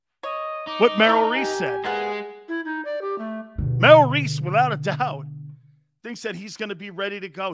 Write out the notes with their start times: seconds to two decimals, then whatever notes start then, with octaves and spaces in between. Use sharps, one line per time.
0.23 C#5 D#5
0.67 D#4 D6
1.05 C4 E4 A#4
1.34 G4 G#5
1.84 G#3 A#3 B3 G#4 F#5
2.49 E4
2.65 D#4
2.85 D5
3.02 G4
3.18 A3
3.58 B2 D3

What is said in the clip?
what Merrill Reese said. Merrill Reese, without a doubt, thinks that he's going to be ready to go.